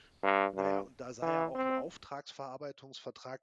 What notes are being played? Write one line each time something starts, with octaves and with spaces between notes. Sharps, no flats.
G2
G2
E3
C4